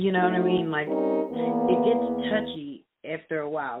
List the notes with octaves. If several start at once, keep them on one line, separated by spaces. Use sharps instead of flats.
F#3 A3 D#4 E4 F#4
G3 C4 C#4 D#4 G4 A#4
E2 A#3 B3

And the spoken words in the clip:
You know what I mean? Like it gets touchy after a while.